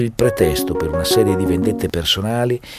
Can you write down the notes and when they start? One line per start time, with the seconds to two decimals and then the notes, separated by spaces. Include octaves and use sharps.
0.23 C#5
0.41 F#4
0.59 C#4
0.75 A#4
0.94 C#5
1.11 F#4
1.28 A#4
1.46 C#4
1.62 A#3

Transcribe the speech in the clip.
il pretesto pretesto per una serie di vendette personali